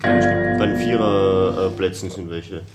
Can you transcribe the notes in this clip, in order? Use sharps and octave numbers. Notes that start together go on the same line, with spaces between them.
G1 F3 D5 F5 G#6 A#6